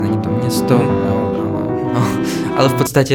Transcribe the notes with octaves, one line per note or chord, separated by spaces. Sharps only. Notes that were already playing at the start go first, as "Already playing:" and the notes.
Already playing: G2 E3
A2
E3 B3
A2
G3
G3
G2
G2
G3
E3
D#4
F#4
C4 D#4
G3
E3
E3
E4 F#4
B2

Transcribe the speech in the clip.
není to město, hmm. jo, ale, no, ale v podstatě